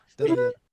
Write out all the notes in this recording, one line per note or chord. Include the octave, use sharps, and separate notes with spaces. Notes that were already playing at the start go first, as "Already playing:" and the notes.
A4
E4
B4